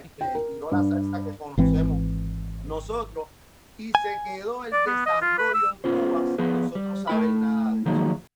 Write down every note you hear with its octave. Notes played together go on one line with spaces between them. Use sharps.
G5
A#4
G2
G#1 E3 C4
G#5
D5
B3
D#5
F4
B4
E6
B3 C#4 F4 C5
F3 B3 G#4 B4
G3
A3 E4 B5
D#3 F3 F#3 G#3 A#3 D#4